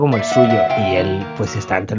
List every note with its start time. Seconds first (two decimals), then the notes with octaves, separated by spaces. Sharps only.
0.12 D5 E5
0.19 A#3
0.32 E5 F#5
0.44 F#3
0.50 E5 F#5
0.69 C3 F5 G5
0.95 D#3
1.21 A#3
1.47 F#3